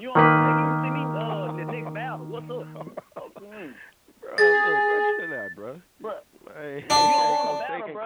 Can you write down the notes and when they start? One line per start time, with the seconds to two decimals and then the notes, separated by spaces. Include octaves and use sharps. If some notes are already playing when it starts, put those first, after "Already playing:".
0.15 D#3 A#3 B4
4.38 G#4 A6
6.90 D4